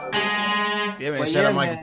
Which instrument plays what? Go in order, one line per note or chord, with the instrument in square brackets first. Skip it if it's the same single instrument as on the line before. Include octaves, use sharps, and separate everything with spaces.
[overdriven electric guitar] G#3 G#4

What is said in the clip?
earlier, man. Yeah, man. But shout yeah, out Michael man.